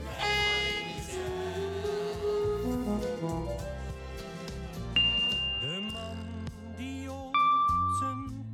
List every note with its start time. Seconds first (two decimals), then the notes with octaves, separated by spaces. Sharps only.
0.19 G#4
1.11 F#4
1.56 G4
1.82 G#4
2.21 G#4
2.63 B3
2.85 G#3
3.00 B4
3.20 E3
3.46 D5
4.96 F7
7.34 D6